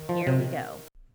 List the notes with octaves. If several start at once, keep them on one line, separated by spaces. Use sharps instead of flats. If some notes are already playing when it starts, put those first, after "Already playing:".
Already playing: D#3
F3
C3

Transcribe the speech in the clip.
Here we go.